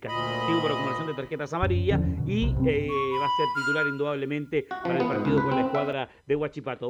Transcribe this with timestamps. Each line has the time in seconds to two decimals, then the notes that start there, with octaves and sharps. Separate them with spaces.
0.08 D2 A#2 D#5 B5
1.62 F#2
1.90 E2 D3 F3 C#4
2.18 B2
2.42 B1 C3
2.56 G2 C4
2.89 C#6
3.11 B5
3.55 F6
4.71 F#4
4.85 F3
5.00 B3
5.13 G#2
5.25 C#2
5.38 B4
5.52 C4
5.75 E5